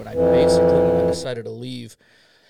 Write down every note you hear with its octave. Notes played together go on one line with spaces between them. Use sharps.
F2 E3